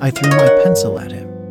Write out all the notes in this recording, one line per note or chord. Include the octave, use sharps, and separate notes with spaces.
F5
D#5
C#5
A#4
F#5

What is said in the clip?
I threw my pencil at him.